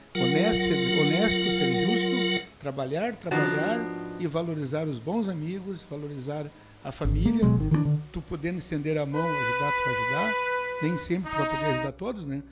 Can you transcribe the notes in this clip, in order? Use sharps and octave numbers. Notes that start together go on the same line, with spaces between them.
F#3 F4 A#4 F#5
D#3 F3 B3 D4 F#4
G#1
A#3
D1 B2 F#3 G#3
G#1 D#3
D#3 E3 G#3 D4
D3
B4
D#4